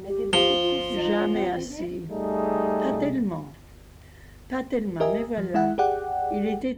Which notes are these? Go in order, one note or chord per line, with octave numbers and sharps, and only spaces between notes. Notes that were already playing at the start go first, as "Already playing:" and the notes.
G4
F3 G4 G7
F4
G3 A3 D#4 G#4
G4 A#4 D#5 E5 G#5
F3
G#3 E4 E5 F#5
G4 G#4 D5 F#5 G5